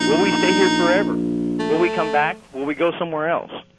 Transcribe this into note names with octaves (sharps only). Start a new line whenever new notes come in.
A#1 D#4
A3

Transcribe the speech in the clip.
Will we stay here forever? Will we come back? Will we go somewhere else?